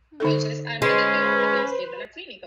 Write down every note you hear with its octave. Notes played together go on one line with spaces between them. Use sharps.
D3 D#4 A4
G#3 C#4 B4 C5